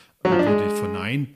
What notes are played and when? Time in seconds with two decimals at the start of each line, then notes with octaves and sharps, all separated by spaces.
0.25 F#3
0.32 F3
0.39 D4
0.46 G#3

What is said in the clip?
wurde verneint.